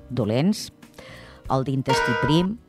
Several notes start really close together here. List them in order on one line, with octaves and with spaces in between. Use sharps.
A#4 D#4 B4